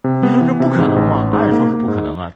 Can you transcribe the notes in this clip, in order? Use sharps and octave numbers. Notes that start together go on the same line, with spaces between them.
C3
B3
E3
C3
G#2
A1
A1
G#2
A#3
A#3
G#2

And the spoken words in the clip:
你说这不可能吗？按说是不可能啊。